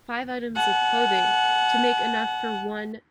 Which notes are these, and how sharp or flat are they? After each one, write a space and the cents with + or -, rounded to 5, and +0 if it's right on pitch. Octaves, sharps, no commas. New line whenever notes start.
F#5 +0 A5 -45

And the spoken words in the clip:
5 items of clothing to make enough for one